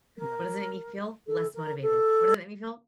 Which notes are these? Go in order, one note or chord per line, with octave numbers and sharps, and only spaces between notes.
A#4
A4
A#4
A4